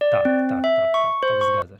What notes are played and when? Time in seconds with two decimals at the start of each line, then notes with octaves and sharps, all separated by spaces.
0.01 D5
0.25 C4
0.64 E5
0.94 C#6
1.23 C5
1.41 C#6